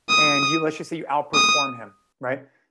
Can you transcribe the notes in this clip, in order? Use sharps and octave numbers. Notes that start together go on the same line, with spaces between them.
D#6
D#6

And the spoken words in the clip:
and you let's just say you outperform him, right?